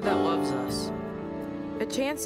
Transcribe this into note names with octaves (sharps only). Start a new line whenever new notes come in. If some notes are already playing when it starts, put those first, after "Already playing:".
G2 C3 A#3 C#4 F#4